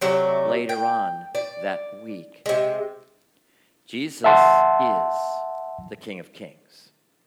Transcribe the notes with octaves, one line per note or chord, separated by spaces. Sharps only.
C3 F#3 A3 D5
G5
D5
C3 G#3
E5 F#5 A5 C6